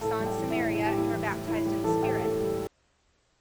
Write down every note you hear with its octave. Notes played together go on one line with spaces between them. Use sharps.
A2 A4 A5
G3
G4 G5
E3
E4 E5
A2
A2 E4
G4
G3 E4
E3
A2
A2 E4
G3 G4
E3 A4 A5
A2 G4 G5
A2 A4 A5
G3